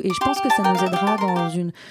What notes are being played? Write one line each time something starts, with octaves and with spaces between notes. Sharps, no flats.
D6
G4 C6
G4
D5 A5
A#4 G5
F5
G4
E5
G4 F5
D5 A5
C6
A#4
A5
G4 F5